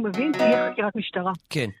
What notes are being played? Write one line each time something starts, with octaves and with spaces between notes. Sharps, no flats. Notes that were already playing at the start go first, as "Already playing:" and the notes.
F#3
F#3
B3 D#4
F#3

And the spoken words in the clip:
מביאים תהיה חקירת משטרה. כן.